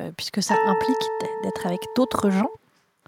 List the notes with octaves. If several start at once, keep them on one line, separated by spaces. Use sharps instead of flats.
A4 A5 A#5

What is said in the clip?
puisque ça implique d'être avec d'autres gens